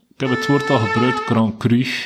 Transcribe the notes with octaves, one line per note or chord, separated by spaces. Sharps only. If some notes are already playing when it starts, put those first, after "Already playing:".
A4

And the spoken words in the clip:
Ik heb het woord al gebruikt, Grand Cru.